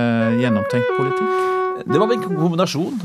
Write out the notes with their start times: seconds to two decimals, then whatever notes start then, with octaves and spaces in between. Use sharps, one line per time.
0.20 C#5
0.30 B4
0.42 B4
0.49 C#5
0.69 B4
0.90 F#4
1.10 F#4
1.89 F#4
2.29 G4
2.36 F#4